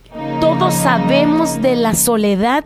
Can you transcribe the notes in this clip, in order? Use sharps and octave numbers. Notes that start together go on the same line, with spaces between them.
C#3 F3 A#3 D#4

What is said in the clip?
Todos sabemos de la soledad